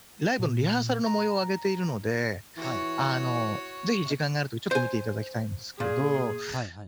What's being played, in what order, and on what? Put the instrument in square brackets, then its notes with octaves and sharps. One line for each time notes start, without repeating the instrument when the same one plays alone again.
[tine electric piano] A#2
A#5
[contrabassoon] E3 [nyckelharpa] F#4 C#5
[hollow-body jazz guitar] C5 G#5
[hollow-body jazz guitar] A#2 [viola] G#4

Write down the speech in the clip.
ライブのリハーサルの模様を上げているので、はい。あの、ぜひ時間があるときちょっと見ていただきたいんですけど、はいはい。